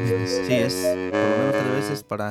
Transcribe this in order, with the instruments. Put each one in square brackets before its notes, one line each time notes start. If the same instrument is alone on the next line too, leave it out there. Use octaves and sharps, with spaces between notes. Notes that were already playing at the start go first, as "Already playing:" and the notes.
Already playing: [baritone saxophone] F#2
[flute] A#4
B4
D#5
C#5
D#5
[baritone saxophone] G#2 [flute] C#5
[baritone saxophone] G#2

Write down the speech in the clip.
menos. Sí, es por lo menos tres veces para